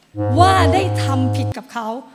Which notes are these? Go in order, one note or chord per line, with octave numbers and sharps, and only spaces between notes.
G#2
F#2
F#2
G#2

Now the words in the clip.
ว่าได้ทำผิดกับเขา